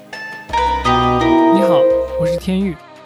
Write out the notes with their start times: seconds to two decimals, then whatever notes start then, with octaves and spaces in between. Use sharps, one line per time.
0.13 A5
0.53 A#4 B4
0.85 B2 G4 B4 D#5
1.21 E4 A#4
1.59 C5